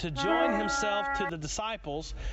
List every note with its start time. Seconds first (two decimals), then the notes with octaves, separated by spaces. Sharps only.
0.13 C#4
0.26 E4
0.39 D4
0.52 C#4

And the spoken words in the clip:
to join himself to the disciples,